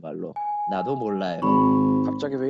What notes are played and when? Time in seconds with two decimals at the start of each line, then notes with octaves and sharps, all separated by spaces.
0.36 G#5
1.42 G#1 B5 C#6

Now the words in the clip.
말로 나도 몰라요. 갑자기 왜